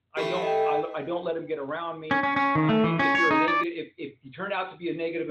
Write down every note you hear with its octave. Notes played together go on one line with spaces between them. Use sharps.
E3 A3 G4 A4
D#5 G5
C#4
C#4
C#4
D#3
A3
E3
C#4
C#5
D#4
D5